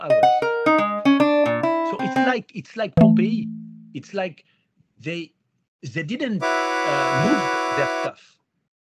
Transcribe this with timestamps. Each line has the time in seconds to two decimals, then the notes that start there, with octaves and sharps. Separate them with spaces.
0.10 D#5
0.23 F#5
0.42 A#4
0.66 D#4
0.78 G#3
1.05 C#4
1.20 D4
1.46 A#2
1.63 E4
1.99 C4
2.16 C4
2.97 E3 A3
6.42 E4 F#4 B4 C#5 E5 D6